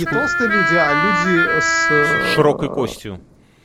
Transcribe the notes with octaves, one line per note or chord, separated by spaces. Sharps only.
E4
F4
E4
D4
E4
F4
E4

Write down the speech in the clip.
Не склон... толстые люди, а люди с... С широкой костью.